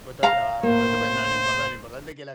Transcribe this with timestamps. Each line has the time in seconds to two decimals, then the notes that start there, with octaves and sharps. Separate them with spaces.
0.23 F5 A#5
0.63 A2 A#3 C5